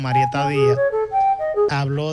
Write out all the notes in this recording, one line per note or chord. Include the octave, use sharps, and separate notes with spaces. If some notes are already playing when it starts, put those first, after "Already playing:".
G#5
C#4
G#4
C#5
A4
G5
D#5
G#4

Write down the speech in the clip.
Marieta Díaz, habló